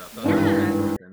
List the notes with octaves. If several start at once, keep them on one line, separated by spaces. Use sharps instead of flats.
G#1 G2 E3